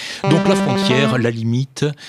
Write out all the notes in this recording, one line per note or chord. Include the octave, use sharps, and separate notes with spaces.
G3
G3
G3
A3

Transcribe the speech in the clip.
Donc, la frontière, la limite,